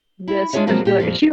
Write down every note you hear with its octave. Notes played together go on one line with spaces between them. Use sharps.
E4
G#3 D4 F4 G#4 C#5 E5
B2 F3 F#3 G#3 A#3 C4
A#2 G4
F2 A#2 F3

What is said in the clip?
this particular issue.